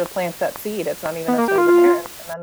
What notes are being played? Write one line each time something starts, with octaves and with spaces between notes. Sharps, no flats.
B3
A#3
G4
F4
F4